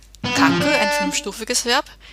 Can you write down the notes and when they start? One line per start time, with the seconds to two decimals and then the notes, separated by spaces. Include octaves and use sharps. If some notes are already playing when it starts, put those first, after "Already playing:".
0.25 B3
0.36 C#3
0.48 F3
0.60 D4